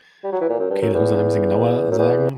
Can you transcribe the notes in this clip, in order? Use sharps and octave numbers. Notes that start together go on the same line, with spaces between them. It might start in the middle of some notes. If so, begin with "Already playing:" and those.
G3
F#3
E3
A#2
F#2
G2
F#2
E2
F#2
E2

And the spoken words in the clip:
Okay, das muss man ein bisschen genauer sagen.